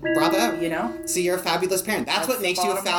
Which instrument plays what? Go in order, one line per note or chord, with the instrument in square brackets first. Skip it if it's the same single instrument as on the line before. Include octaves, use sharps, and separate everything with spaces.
[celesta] E4 F4 D#5 G#6 B6 F7